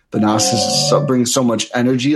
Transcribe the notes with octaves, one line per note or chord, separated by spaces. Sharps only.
G3 F5
F#5
C#4 C5
G3
D5
A#3 C#5
D3 D5
C#5
D3 D5